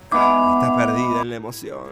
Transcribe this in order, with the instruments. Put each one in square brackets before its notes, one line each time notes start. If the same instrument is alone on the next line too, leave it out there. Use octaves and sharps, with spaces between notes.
[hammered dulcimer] G#3 B3 E4 [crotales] D6